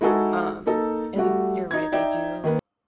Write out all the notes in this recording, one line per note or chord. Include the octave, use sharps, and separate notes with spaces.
G#3 D#4 E4 F#4 G#4 A4
A#3 D#4 A4
G3 A3 F#4
D#4 G#6
D#4 D5 E5 G5
D#3 A#3 B4